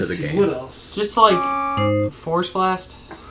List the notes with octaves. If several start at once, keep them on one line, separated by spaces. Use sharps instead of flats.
C#4 D6
G#2 D#4 C5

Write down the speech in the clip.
to the see, game. What else? Just like Force Blast.